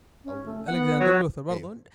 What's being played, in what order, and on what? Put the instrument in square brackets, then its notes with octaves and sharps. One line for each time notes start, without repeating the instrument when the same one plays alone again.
[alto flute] C#4
A3
[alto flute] B3 [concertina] F#5
[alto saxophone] F#3 [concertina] F#4 C#5